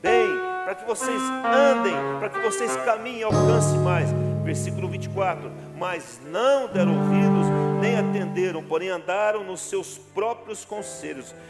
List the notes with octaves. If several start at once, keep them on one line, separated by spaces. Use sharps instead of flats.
F#4
C4
A#3
C#3
G4
C3
D2 G#2 D3 F#3 G#3 G#4
D3 G3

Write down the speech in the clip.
Bem, para que vocês andem, para que vocês caminhem e alcancem mais. Versículo 24: Mas não deram ouvidos, nem atenderam, porém andaram nos seus próprios conselhos.